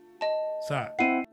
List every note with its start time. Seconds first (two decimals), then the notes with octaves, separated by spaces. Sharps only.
0.21 D#5 A5
0.99 C4 E4 F#5 C7 D#7